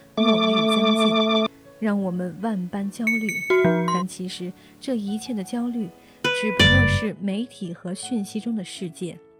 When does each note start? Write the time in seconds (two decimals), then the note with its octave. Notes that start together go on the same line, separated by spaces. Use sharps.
0.18 A3 D6
3.07 C#7
3.29 C#7
3.50 F#4
3.65 F3
3.88 C6
6.24 B4
6.59 F#1 G2 D5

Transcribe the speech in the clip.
末日将近，让我们万般焦虑。但其实这一切的焦虑，只不过是媒体和讯息中的世界，